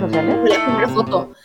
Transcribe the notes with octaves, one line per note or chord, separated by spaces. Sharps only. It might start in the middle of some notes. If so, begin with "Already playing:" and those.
Already playing: A2
D#4 F4
A#3
A3 D#4 A4
C3
C3
C3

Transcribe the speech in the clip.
sociales. Fue la primera foto.